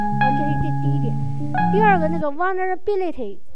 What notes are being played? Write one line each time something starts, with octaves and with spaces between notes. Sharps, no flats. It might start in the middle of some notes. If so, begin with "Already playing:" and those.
Already playing: C#2 G#3 G#5
C#3
G#5
C#4
C#3
C#3
C#3
A3
A2
D4
F#5
F3 G#5
A3
F2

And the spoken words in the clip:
啊，这是第第一点。第二个，那个 vulnerability，